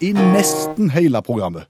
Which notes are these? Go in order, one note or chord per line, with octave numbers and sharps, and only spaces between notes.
C3 D#3 F#3 C#4 F4 A#4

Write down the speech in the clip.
I nesten hele programmet.